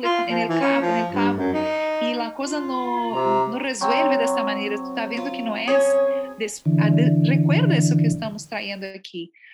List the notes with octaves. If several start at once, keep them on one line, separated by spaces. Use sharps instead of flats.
F4
F3
E3
C#4
F3
G2
F#2
D#4
F4
C3 A#5
F#3 C4
F4
C#4 G#4 C#5
D3 E3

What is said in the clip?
en el clavo, el clavo, y la cosa no, no resuelve de esta manera, tú estás viendo que no es, recuerda eso que estamos trayendo aquí,